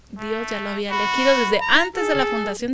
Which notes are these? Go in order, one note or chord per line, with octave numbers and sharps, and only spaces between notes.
A3
F#4 B5
A#5
G#4 A4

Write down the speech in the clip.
Dios ya lo había elegido desde antes de la fundación